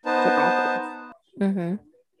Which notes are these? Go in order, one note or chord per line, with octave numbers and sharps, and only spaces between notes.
B3 D#4 B4 C5 A5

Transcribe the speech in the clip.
took office mm-hmm.